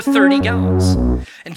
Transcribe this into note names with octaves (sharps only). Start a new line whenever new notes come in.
C#4
F#2
B1